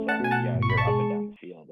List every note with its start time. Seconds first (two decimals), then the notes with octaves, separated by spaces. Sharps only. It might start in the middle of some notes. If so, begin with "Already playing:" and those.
Already playing: A3 C#4
0.09 F#5 A5
0.20 B2 G#5
0.31 F#5 A5
0.54 G#1
0.62 C#6
0.70 B5
0.77 A5 C#6
0.87 G#3